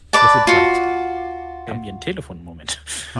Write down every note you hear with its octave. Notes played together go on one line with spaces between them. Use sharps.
B4 D5 A5
F4 F#4